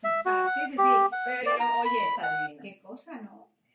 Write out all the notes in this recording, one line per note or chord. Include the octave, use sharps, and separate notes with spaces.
E5
F#4
F#5
G4
F#5
D5
A#5
B5
F#5